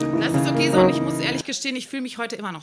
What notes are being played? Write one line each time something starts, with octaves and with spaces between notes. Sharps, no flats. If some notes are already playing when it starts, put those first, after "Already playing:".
Already playing: C#3 E3 A#3 D#4
E3
C#3
A#3
F#3 D#4
E3